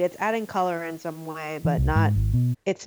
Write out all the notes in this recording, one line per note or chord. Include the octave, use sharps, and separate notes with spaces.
E3
C2
G#2
G#1
B2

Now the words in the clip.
it's adding color in some way but not it's